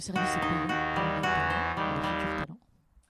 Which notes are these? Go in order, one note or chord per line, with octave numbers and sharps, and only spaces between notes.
D#2 D#3 F#4
D#4
D#2 D#3 F#4
G3
E2 E3 F#4
C5
D#2 D#3 G3
G3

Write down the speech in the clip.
service est payant pour les talents ou les futurs talents?